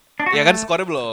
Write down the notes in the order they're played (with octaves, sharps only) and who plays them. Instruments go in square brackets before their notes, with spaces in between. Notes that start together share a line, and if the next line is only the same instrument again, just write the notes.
[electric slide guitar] D4
F#4
A3